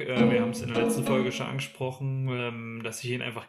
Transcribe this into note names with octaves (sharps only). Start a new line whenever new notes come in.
C2 A#2 A#3 B3
A3 A#3 C#4 D#4 E4
A3 C#4 C#5